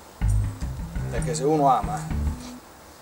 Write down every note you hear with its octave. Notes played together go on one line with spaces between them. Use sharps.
G#1
C4
C2
E3
C2
D#3
D#3
D2
B3